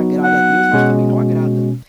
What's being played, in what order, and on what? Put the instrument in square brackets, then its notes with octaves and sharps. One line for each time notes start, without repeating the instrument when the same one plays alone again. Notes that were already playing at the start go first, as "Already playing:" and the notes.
Already playing: [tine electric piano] F#3 B3 D#4 F#4
[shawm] F#5
[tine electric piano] B2 G#3 C#4 F#4